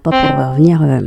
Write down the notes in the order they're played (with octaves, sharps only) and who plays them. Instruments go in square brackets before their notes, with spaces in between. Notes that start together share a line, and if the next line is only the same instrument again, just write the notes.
[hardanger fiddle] C4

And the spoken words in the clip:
pas pour revenir